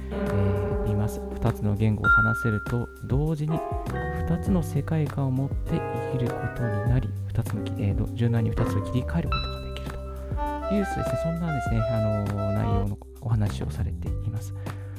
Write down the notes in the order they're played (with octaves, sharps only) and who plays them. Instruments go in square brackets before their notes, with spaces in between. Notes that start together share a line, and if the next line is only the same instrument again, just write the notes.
[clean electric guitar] G3 G#3
[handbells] F6
[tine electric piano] E4 F4 G4 G#4
E3 F#4 G6 A#6
[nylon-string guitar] G#3
[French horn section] G#2 A#4 [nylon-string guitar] C3 [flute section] G#4
[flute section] D#4 F#4 G4
[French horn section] G3 G#4 [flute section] D5 G#6
[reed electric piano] B3 C#4 G4
A#4
[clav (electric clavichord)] F2 [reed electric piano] B4 B5 C6
[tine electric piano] E6
[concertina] D4
E5
G5
E5
F5
E5
E5
A#3